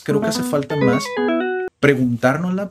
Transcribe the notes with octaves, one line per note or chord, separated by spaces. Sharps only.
G#3
A3
B3
A4
G#3 B4
C#5
B4
B3 G#4
E4
F#4